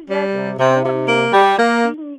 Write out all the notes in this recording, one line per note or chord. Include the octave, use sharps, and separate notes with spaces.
G3
C3
C3
C3
A#3
G3
A#3